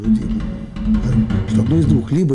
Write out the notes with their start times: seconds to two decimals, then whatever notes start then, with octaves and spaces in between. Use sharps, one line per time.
0.04 A3
0.22 F#3
0.31 E3
0.40 F#3
0.76 F#3
0.85 A3
0.94 F#3
1.03 B2
1.12 A2
1.30 F#2
1.48 A2
1.66 F#2
1.84 A2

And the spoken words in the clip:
люди ему, а, что одно из двух, либо